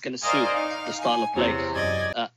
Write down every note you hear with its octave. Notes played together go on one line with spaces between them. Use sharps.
A#4 C5 D5 D#5 F5 G#5
D#4 F5
G#5
E2 C3 C#5
F#2 D5 D#5 G#6